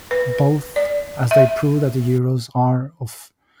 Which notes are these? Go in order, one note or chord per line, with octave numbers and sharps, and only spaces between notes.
B4
D5
E5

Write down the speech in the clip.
both as they prove that the Euros are of